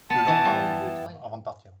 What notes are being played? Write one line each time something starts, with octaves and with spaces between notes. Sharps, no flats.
B3 A5
E3
G3